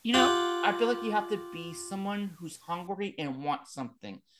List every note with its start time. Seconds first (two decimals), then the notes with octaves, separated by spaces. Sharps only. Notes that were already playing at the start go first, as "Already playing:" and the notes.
0.14 F4 G4 F#5